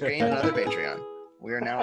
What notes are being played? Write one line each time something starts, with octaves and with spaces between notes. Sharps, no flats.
A#3
G#4
E4
B4
G#4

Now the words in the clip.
gained another Patreon. We are now